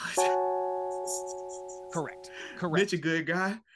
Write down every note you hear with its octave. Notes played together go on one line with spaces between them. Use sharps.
F#4 C#5 F#5 G#5 A5